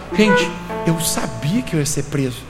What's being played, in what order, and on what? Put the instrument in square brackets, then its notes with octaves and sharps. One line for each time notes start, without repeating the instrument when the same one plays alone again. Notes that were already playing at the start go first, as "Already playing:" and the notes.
Already playing: [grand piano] A#1
F3
[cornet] B4
[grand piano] F3
A3